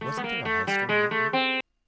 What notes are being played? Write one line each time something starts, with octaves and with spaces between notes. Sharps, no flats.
A3
B3
A#3
A3
G3
G#3
A3
C4